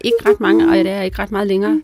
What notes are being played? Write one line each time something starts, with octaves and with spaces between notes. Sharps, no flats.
A#4
G#4
E4
D#4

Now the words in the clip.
ikke ret mange, og det er ikke ret meget længere.